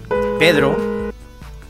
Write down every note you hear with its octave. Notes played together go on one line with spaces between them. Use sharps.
G#3 B4
G#3
A#4
G#3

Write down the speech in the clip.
Pedro,